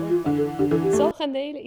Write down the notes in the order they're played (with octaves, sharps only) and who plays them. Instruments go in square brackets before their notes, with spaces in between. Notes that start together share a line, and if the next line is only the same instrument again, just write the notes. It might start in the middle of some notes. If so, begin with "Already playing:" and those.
Already playing: [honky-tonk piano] E3
[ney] F4
[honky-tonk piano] D3
[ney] A4
[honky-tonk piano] D3 [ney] G4
[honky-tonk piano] E3 [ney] A4
[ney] G4
[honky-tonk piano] A3